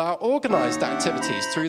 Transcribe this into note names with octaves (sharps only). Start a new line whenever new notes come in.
D#2 D#4 F#4 C#5 E6
C#4 D4 G4 E5 F#5
E4 C5 A#5 B5